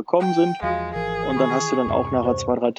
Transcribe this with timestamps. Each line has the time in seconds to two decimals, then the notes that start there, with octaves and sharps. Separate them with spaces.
0.20 F#5 G5
0.63 E2 F3 G#3 F4 F#4 F5
0.94 G#1 E3 F3 G#4 A#4
1.37 D#3 E3 G4 B5 C#6
1.87 E2 G2 C3
2.23 G4 C5 D5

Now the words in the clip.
gekommen sind. Und dann hast du dann auch nachher 2.000,